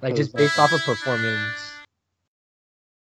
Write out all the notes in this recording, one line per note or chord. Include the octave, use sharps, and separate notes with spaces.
E4
D4